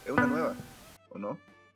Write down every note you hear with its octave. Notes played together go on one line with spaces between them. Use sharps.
B3